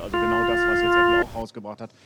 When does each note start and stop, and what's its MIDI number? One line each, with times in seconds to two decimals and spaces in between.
0.14 1.22 65